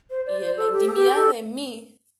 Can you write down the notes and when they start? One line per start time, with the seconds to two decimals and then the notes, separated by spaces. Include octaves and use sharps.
0.10 C5
0.26 D5
0.41 C5
0.57 A4
0.72 G4
0.89 A4
0.94 G4
1.16 A4